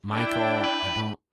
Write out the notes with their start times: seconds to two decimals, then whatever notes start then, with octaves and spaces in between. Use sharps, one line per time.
0.12 D4 E4 G5
0.64 B4